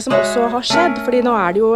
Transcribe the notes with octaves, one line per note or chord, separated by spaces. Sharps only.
G#3 F#4 C#5 E5
A3 C#4 A#4